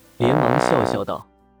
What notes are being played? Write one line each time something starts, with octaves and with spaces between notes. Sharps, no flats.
B1